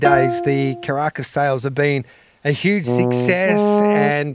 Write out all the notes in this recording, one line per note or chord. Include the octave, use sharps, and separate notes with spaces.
F4
B2
G#3